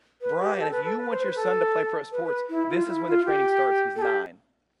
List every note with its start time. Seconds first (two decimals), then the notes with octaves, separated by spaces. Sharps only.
0.21 B4
0.40 G4
0.59 A4
0.72 B4
0.84 A4
0.97 B4
1.10 C5
1.23 B4
1.35 A4
2.12 B4
2.25 B4
2.50 E4
2.69 F4
2.88 E4
3.07 F4
3.26 G4
3.96 A4
4.02 G4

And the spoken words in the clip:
Brian, if you want your son to play pro sports, this is when the training starts. He's nine.